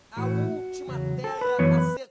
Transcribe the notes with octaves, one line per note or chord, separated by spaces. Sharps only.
A2 E3 A3 F#4
E2 C#3 F#3
A4
B4
F#2 E3 B3 C#5
B4